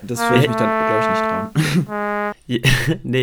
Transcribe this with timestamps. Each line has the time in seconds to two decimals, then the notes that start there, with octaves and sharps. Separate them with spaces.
0.18 A#3
0.47 A3
1.89 G#3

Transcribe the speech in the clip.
das würde ich mich dann, glaube ich, nicht trauen. nee,